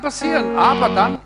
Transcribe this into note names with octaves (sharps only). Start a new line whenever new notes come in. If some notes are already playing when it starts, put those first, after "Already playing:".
A#3 C#4
F#2